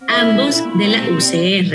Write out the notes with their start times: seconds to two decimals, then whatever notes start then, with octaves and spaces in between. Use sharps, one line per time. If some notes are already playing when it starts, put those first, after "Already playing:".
Already playing: C4
0.09 E4 A4
0.28 D4
0.47 F4
0.65 A#3
0.84 C4 A#4
1.02 G4
1.21 D5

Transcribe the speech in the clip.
ambos de la UCR